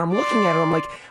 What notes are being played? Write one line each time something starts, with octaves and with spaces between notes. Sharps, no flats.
D5 C6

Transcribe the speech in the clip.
I'm looking at it. I'm like,